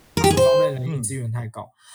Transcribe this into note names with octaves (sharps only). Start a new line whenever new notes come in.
A#4
G4
G#4
C5